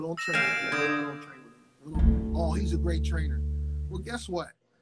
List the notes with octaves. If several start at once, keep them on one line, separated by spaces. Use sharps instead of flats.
E6 A#6 E7
F5 G#5 G6 D7 E7
D3 D#6 G#6
D2 E4